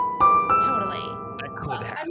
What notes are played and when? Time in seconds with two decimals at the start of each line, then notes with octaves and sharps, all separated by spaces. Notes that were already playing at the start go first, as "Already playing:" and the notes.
Already playing: B5
0.20 D6
0.50 E6